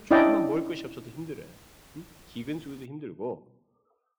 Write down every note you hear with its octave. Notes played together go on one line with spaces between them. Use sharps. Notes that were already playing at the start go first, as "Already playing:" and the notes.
C#4 D4 E4 D5 D#5 G5